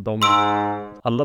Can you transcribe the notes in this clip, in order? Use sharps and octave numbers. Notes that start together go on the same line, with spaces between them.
G#2 C6 E6 D7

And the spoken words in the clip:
de, alla